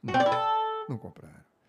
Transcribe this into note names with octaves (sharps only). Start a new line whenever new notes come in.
F#4
C4
D5
E4
A4